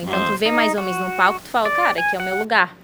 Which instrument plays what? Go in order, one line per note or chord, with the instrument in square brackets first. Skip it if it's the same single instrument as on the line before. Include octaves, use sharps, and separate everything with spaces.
[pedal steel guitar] C5
D#4
F#4
D5
G#5
F#5